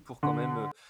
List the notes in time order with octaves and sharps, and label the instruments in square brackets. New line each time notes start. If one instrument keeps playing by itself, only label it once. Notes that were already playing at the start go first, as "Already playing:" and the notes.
[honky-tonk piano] D3